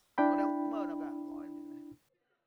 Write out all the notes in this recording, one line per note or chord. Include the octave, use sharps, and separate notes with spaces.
D4 E4 G5 B5